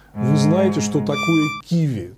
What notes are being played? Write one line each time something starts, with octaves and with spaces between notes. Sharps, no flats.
G#2
D6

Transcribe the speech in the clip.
вы знаете, что такое киви.